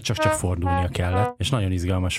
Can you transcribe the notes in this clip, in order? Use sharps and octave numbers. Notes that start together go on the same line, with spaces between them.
D#4
C#4
B3